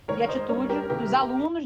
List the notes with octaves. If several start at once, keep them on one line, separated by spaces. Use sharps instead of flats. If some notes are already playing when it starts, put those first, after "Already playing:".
G#2 D#3 A#3 A#4 C#5
C5 D#5
G2 G3 A#3 C#4 A#4 C#5
G4 A#4
C3 D#3 A#3 G4 A#4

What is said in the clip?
e atitude dos alunos,